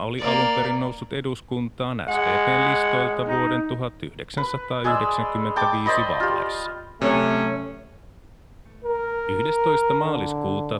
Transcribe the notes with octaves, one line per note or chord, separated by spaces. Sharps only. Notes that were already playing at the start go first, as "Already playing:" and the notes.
A#3 D5
G#3 F#5
D#4
B4
G#3 G#4 D5 E6
G5 A5 D6
C5 D5 D#5 B5
F4 G4
C3 F#3 A3 C#4 C#5 E5
A#4
D3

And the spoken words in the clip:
oli alun perin noussut eduskuntaan SDPn listoilta vuoden 1995 vaaleissa. 11. maaliskuuta